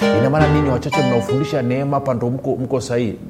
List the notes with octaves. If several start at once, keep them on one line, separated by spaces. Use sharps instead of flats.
G#3 A#4 D5 G5
E2 D3 D#3 D4 G4
G3 D5 G5 B5 D7
G#4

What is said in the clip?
Inamaana ninyi wachache mnaofundisha neema hapa ndo mko, mko sahihi.